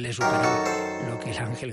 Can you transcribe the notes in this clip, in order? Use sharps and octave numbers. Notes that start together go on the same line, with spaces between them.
F#2 D#3 G4 A#4
F#4 A4
A4 C5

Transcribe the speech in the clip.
le superaba lo que el ángel